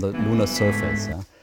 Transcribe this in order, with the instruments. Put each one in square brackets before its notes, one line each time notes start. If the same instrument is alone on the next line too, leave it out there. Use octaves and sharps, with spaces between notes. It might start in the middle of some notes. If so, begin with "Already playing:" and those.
[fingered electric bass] F#1 B3 [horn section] G2 C#3 E3
[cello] G#2 A3 [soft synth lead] B6